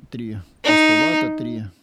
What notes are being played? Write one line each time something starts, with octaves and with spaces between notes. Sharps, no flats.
D#4